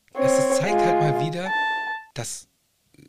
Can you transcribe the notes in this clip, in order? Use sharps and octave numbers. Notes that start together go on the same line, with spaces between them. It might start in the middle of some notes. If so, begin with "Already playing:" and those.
C4 C#5
G#3 F4
A5